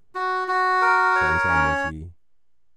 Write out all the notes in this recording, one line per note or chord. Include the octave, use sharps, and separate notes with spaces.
F#4
F#4
A#4
C#5
C#4